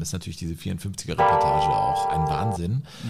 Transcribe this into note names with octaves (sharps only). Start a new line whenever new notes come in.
G3 A#3 A4 B5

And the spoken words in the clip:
Das ist natürlich diese 54er Reportage auch ein Wahnsinn.